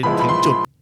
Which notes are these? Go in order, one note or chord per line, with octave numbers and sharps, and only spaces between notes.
A#2 F3 G#3 B3 E4 B5
B5
C6